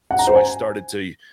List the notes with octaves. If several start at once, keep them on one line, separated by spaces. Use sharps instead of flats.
F#5
A#5
C5
G#5